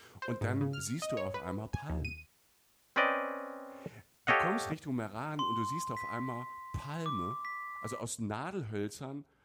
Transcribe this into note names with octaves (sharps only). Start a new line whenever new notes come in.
C5
G#2
C#3
F6
D#5
C#5
B4
G#5
D#2
D#7
C4 C#4 B4 D5 D#5 G5
G4 A4 C#5 D#5 F5 F#5
C6
B6
D6
B6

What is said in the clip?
Und dann siehst du auf einmal Palmen. Du kommst Richtung Meran und du siehst auf einmal Palme. Also aus Nadelhölzern